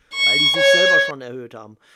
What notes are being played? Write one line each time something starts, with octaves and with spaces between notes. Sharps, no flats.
C#6
C#5